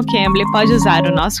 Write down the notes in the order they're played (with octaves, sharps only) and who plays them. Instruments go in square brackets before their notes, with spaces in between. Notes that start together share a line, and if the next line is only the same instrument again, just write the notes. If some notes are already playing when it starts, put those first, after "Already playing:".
Already playing: [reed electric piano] D#3 G#3 C4
A#5
C#6
C6
D#3 F#3 C#4 C#6
A#5
C#5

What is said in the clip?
o Cambly pode usar o nosso